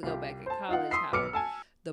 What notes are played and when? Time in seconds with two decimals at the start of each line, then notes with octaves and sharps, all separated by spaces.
0.03 C2 F4 G4
0.46 C5 A5
0.68 D#4 F4 F#5
0.91 C6 D#6 E6 B6 C7
1.12 B1 B3 D6 F6 C#7
1.33 G#5 A5 E6